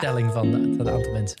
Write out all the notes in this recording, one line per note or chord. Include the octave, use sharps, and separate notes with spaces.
A#4 E5 A5 D#6 G#6
E3 A#3 C#4 F4
C2 G4 A#4 C5 F#5 A#6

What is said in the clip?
telling van de- het aantal mensen.